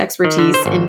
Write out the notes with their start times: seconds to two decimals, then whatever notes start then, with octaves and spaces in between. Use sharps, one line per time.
0.24 D#3
0.39 D3
0.54 C5
0.66 G#1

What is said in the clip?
expertise in